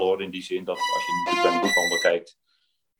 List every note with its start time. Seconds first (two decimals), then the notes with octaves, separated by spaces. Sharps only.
0.78 B5
1.28 F4
1.67 B6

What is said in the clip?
hoor, in die zin dat als je natuurlijk bij een boekhandel kijkt,